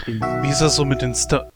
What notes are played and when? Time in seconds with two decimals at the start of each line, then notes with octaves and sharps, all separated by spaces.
0.21 B1 D#3 F#4 E5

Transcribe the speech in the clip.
Wie ist das so mit den Star...